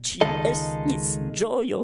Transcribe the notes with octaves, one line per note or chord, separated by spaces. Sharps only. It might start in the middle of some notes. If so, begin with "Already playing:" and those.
C#2 D#3 G#3 D#4 A4 D#5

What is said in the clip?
ci estis gioio